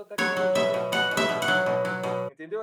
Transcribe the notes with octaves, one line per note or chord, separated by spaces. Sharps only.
F#3 C#5
F#3
B2 E5
B2
B2 F#5
B2
E5
B2
F#5
F#3
B2
F#3
B2